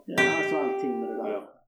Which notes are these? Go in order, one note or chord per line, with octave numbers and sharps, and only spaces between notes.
G4